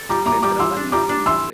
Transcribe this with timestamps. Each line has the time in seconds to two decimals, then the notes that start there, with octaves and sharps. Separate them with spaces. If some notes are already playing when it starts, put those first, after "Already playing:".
Already playing: A4
0.09 G3 A#5 D6
0.26 E3 A#5 D6
0.42 G3 A#5 D6
0.59 E3 C6 E6
0.76 D4
0.92 G3 A#5 D6
1.09 D4
1.26 E3 C6 E6